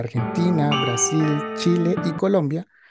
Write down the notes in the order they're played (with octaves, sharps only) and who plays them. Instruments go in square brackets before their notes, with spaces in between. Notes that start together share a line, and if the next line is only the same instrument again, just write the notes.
[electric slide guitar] A2 F#3 G3
[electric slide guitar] G4 F#5 [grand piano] D6 F7 F#7
[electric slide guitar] A3 D#5
E3 F#3 D4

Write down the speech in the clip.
Argentina, Brasil, Chile y Colombia